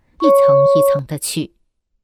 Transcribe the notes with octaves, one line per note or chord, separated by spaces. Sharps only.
C#5 C#6